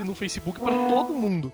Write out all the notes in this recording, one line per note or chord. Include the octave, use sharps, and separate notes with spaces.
D3 A#3 B3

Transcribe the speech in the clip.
e no Facebook pra todo mundo.